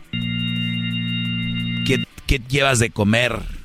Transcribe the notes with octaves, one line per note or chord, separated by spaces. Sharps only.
A#2 F3 A#3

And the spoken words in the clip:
¿qué, llevas de comer